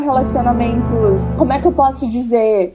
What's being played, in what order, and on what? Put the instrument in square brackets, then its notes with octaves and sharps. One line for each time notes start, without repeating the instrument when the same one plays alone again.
[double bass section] F#1 D2 B2 F3 A3 B3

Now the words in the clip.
relacionamentos. Como é que eu posso dizer?